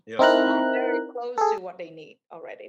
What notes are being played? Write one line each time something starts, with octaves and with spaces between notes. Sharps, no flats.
C4 D#4 E4 A#4 A#5 F#6
G#4 A4